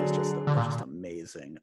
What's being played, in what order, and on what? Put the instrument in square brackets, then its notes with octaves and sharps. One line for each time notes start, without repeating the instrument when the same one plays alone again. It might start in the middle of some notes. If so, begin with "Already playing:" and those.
Already playing: [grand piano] D3 F#3 D4 G#4
[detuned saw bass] D3
A#2